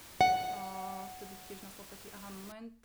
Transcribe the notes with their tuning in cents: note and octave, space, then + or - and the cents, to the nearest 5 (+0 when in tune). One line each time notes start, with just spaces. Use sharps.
F#5 +0